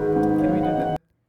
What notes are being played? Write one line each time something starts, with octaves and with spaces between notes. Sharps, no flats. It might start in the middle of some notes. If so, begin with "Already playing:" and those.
Already playing: G#2 D#3 G#3 F#4 G#4 B4
G#2
C#5 F5
G#2
D#5 F#5
D#3